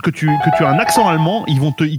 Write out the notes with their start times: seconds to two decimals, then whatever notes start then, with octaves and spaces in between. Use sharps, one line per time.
0.28 G#5
0.40 F#5
0.53 E5
0.65 F#5
0.86 G#5
0.96 A5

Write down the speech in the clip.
que tu, que tu as un accent allemand, ils vont te, ils